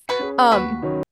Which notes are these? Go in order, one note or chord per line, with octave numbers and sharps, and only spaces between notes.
F#4 B4
C#4 G#4
D#2 F#4 B4
D#3 F#3 C#4